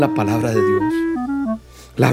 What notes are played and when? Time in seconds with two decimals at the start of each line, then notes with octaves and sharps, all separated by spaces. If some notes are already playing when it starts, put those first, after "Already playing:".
Already playing: D#4
0.54 F#4
0.80 D#4
0.91 E4
1.16 B3
1.27 C#4
1.46 A3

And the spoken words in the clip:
la palabra de Dios. La